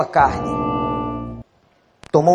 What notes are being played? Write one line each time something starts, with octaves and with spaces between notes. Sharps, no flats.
F1 A#1 C3 D4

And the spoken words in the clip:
a carne, tomou